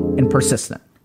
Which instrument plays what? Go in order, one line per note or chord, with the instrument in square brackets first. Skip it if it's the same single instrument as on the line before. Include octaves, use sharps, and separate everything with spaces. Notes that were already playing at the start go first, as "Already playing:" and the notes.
Already playing: [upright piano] F2 D3 F3 G#3
A4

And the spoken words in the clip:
and persistent.